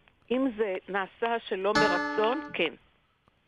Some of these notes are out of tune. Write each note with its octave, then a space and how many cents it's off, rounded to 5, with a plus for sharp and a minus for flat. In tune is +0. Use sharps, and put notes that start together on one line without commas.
D4 +0 A4 -40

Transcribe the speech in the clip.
אם זה נעשה שלא מרצון, כן.